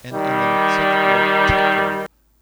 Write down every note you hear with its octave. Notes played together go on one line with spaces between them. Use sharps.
D#3 G3